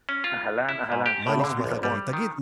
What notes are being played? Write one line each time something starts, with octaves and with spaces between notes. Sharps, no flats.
C#4
F4
E4
G#2
G4
A2
D3
A#1
G3
D#3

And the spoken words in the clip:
אהלן, אהלן, מה שלום נשמע וביטחון. חגי? תגיד,